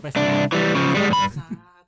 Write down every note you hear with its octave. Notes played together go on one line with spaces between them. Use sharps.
C2 D4
E3 G3
C#3 F3
G3 G#3
G2 B5